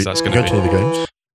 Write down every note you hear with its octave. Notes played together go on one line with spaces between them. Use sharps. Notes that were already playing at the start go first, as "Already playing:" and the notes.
E3
F3
E3
F3
E3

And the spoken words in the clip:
That's going to be. any of the games?